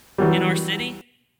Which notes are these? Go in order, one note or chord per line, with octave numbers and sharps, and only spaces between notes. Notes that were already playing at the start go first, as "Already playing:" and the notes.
E3 F#3 G3